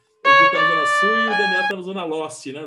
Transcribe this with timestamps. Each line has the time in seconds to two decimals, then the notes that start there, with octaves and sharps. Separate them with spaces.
0.25 C#5
0.56 D5
1.29 G#5